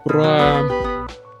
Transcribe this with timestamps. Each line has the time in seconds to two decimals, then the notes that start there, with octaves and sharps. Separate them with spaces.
0.09 B2
0.24 F#3
0.39 B3 B4
0.54 B3
0.69 G4 B4
0.84 B3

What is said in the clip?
про